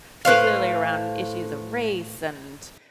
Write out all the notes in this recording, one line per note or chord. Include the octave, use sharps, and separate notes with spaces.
A2 B4 C5 F5